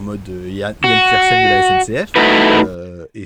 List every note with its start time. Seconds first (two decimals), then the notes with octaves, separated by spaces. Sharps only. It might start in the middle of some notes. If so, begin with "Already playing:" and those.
0.84 F#4
2.16 A3 D#4 E4 F#4 B4